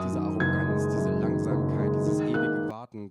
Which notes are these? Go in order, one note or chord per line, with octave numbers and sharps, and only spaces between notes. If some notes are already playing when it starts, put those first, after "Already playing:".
Already playing: F#2 D#6
D#3
F#1 G#6
G#3
F#2
D#3
F#1
G#3
D#3
A#3 F#6